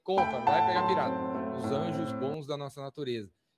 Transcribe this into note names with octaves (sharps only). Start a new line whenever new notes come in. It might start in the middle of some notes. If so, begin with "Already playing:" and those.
A3 G5 B5
A2 F#5 A5
F#3 A5 C6
C4
A3
A2
C4